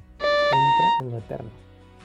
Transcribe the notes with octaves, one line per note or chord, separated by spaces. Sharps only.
D5
A#5